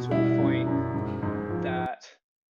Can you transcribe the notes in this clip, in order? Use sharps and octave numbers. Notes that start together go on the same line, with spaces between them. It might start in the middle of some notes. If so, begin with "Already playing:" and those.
Already playing: B2
G3 E4
F#2
F#2
G#2
G#2
F3